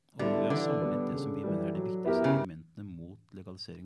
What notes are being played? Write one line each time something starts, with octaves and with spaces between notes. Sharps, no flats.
D3 G3 B3 E4 A4
D3 E3
G3 B3
C#3
E3 G3
F#3
B3 E4 G4 A#4
C#3